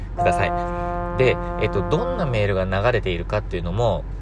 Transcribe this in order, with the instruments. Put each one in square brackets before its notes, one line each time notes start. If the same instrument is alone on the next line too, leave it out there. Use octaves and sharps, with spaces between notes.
[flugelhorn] F3 [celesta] F5